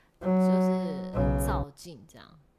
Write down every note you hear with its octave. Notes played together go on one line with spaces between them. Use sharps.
F#3
B1 C#3